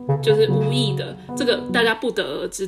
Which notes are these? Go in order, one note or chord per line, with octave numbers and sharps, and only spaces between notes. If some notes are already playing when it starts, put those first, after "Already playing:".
Already playing: B3
C#3 A4
C#3
C#3 F#3
F#4
B3
F#3